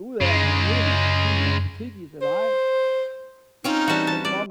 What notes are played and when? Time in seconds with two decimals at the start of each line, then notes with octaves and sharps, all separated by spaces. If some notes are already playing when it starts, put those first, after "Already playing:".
0.21 F#2 C#3 G#3
2.21 C5
3.64 C4 C#4 D#4 F4
3.88 E3 G3 F#4 A5
4.07 A5
4.25 D5